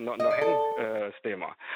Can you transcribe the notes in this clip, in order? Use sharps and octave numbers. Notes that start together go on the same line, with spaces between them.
D#5
D5
A4